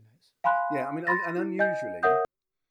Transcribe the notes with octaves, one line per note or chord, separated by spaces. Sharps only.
F5 G#5 B5 C6 F#6
B5 C6 A6 A#6
E4
D#5 G#5 G6
A#4 C#5 E5 F#5 D#6 G6